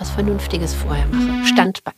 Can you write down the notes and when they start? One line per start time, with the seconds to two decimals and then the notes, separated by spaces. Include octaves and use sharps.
0.03 C#2
0.93 A1
1.12 B3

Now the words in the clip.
was Vernünftiges vorher mache. Standbein,